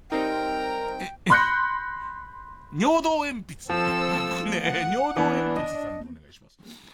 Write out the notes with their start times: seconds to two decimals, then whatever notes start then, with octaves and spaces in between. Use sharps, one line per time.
0.12 G3 C4 D#4 A#4 G5
1.30 B5 C6 F#6 G6 A#6 C#7
3.70 F3 C4 A4 E6
4.63 F#5
5.17 E3 B3 D4
5.56 D#5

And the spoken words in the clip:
え、え、尿道鉛筆。ね尿道鉛筆さんでお願いします。